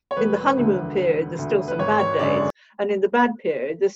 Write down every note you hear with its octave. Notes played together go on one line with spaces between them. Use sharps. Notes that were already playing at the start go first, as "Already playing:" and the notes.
C#5
E1 B4
D2 D3
E1
D2 D3
B4
G#1 C#5
C#5
F#2 D3 G#3 D5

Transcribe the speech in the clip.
in the honeymoon period there's still some bad days and in the bad period there's